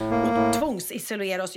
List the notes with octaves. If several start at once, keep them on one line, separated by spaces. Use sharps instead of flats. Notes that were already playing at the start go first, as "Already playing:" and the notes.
Already playing: A2
A#3
A2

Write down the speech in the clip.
och tvångsisolera oss.